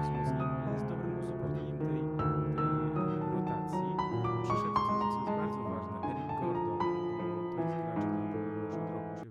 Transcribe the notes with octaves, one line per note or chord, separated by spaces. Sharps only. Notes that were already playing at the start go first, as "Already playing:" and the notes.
Already playing: D2 A5
A5
C3
D#6
G#3
F3
D2
D#3
D2 E6
D#3 E6
F#3 D#6
A5
F#3
A5
F#3 A#5
B5
A#2
D6
G#3 C#6
C6
G#3
A#5
G#3 A5
F#2
D3 G#5
A5
F3
A#5
F3 B5
F3
E3
G#2
A3
E3